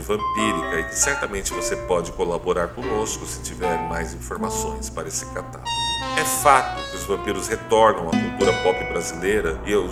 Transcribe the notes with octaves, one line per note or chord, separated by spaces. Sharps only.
C6
C4 G4 E5 C#6 D6
C#5 E5 A#6
D5 G#5 A5 F6
E4 F4 D5
D3 C#4 F#4 G4 A#4
G#4 A#4 F#5 G5 A5
A3
C4
A#5
C4
F#4
C#5
F4
E4
B3
B4 F#5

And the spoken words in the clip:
vampírica e que certamente você pode colaborar conosco se tiver mais informações para esse catálogo. É fato que os vampiros retornam à cultura pop brasileira e